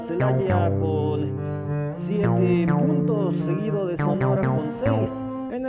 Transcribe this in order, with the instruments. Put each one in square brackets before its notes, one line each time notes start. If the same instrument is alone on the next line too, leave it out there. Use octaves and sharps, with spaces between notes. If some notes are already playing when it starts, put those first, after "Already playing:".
Already playing: [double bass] A#3
[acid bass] C3
[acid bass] G2 [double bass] C3
[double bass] C3
D3
D3
F3
[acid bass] A#2
D3
[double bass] F3
D#3
[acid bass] D3 [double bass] G3
[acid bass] C3
[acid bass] C3 [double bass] A#3
[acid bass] A2 [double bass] C4